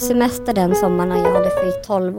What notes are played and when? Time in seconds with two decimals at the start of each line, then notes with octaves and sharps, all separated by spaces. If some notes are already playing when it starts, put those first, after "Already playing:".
Already playing: B3
0.71 G#4
1.14 G#4
1.25 B4
1.35 D5
1.46 D5
1.57 C#5